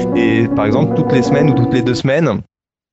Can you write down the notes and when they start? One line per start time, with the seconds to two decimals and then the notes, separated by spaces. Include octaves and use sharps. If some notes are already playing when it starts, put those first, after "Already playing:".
Already playing: A#2 F#3 B3
0.12 C#4
0.51 C#4
0.71 A#2 F#3 A#3
0.91 B3
1.07 B3
1.11 A#3
1.25 C#4
1.31 B3
1.51 C#3 E3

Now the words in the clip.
et par exemple toutes les semaines ou toutes les deux semaines